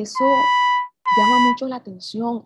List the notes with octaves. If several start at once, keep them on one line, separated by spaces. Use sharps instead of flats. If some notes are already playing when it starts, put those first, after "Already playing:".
B5
B5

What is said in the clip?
eso llama mucho la atención